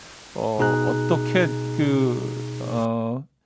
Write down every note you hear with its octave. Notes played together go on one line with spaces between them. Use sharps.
B2 D#4 G#4 A#5 F#6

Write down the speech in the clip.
어, 어떻게 그, 어,